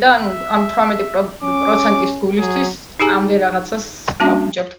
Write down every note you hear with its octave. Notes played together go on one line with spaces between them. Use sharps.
E5
C#4 D6
F#3 G#4
D#4 G4 G#4 G#5 A#5
G3 A#3 C#4 D4 F#4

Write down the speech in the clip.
და ამ 18%-ის გულისთვის ამდე რაღაცას ვაფუჭებთ